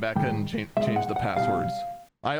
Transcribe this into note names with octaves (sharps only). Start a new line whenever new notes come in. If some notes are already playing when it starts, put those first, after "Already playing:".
G#2 D#3 G3 G5
B2 G#3 E5
F#5
F#5
B2 G3 F5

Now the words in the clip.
back and cha- changed the passwords. I